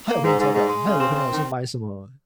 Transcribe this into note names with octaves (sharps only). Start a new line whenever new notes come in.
A#3
G#2
G#2
G#2
G#3
C#3
C4
C4
D#3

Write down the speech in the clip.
他有朋友超屌的，他有个朋友是买什么